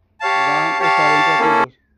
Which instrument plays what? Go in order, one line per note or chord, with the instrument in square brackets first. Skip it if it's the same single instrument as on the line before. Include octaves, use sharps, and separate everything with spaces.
[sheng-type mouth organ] G4 C#5 F5 A5
G4 C#5 F5 A5
A#3 C#4 E4 A4